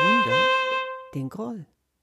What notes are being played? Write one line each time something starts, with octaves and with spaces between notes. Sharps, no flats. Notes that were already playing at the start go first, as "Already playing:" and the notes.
Already playing: C5
C5